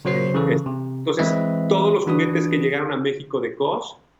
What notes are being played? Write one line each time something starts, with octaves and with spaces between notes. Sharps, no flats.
C#3 F#3 F#4 C5 C7
C#3 E3 A4
C3
E3 G#3 C4 B4 D#5 E5
E3 D4 F#4 B4 D#6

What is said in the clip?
Sí. Entonces, todos los juguetes que llegaron a México de COS,